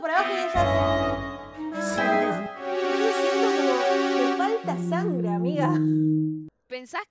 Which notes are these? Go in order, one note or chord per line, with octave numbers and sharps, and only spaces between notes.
B3 C4 F4 E5
G#1 F#2 D3 E3 C#4 D#5 D#6
D#4
G3
C4 G#4 E5 G#5
C#4 F#4 G4 C#5
F3
D#3